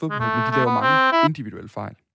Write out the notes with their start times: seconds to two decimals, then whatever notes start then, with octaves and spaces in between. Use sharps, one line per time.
0.10 G#3
0.20 A3
0.51 A3
0.66 B3
0.81 C4
1.12 E4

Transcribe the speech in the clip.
fodboldhold, men de laver mange individuelle fejl.